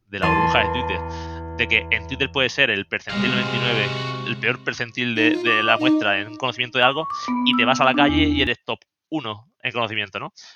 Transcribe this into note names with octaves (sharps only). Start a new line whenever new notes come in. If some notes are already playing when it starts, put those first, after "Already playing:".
E2 A5 C6 D#7
C3 G#3 F#4 F5
D#4
F4
D6
D#5
D#4
C#6
D6
B3
E6
D4
E2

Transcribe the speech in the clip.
de la burbuja de Twitter, de que en Twitter puede ser el percentil 99, el peor percentil de, la muestra en un conocimiento de algo, y te vas a la calle y eres top uno en conocimiento, ¿no?